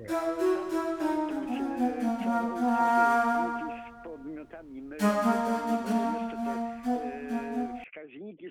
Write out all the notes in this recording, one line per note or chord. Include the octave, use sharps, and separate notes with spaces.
E4
F#4
E4
D#4
C#4
B3
C#4
B3
A#3
G#3
A#3
B3
A#3
G#3
A#3
A#3
A#3
G#3
A#3
A#3
B3
A#3
B3